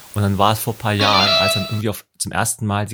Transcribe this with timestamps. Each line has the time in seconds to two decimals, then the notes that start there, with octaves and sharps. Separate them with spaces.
1.01 C#4
1.07 D#5
1.14 D5
1.21 F5
1.27 E5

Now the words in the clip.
Und dann war es vor paar Jahren, als dann irgendwie auf, zum ersten Mal die